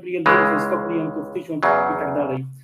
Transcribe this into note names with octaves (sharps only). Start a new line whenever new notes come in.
C#2 C#3 E3 G#3
E2 C#3 F#3